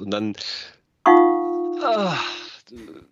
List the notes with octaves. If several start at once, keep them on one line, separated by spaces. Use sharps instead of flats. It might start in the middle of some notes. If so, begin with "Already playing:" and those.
D#4 F4 F5 F#5 C#6 D#6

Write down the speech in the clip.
Und dann, ah,